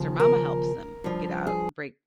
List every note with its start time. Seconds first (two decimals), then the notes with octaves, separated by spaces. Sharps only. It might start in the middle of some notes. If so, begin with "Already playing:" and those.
Already playing: D#2 C#3 F3
0.20 A#4
1.04 G2 F3
1.47 G#4